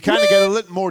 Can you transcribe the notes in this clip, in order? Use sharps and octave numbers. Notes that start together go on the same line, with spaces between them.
C#4
F4
D5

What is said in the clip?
kind of get a little more